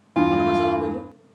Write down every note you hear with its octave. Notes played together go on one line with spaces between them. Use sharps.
E2 G2 F4